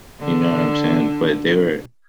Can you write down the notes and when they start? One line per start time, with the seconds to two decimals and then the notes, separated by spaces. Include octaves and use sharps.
0.21 D3 D4